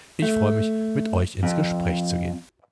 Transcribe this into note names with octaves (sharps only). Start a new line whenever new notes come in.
A3
F2